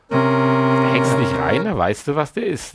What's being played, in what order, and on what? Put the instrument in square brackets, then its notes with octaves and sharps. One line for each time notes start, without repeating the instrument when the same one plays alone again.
[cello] C3 [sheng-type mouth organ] C#4 A#4